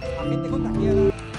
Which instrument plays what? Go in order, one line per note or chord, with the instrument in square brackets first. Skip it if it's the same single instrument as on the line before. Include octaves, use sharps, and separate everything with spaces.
[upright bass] D#2 [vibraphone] B4 C5 E5
[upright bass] C#3 F3 [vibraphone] D4 E4
[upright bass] F1 C3
[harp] G2 D#3